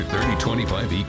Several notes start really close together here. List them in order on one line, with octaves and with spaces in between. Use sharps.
G#4 G4 C4 B4